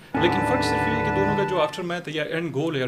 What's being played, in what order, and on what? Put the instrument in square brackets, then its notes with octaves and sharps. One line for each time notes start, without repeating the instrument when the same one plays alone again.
[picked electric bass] D#2 A2 C#4 [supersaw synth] D3 [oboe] B4 [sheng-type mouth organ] A5